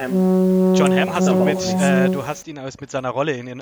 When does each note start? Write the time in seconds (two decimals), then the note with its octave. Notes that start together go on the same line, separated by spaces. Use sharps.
0.11 F#3
1.16 F#3
1.51 F#3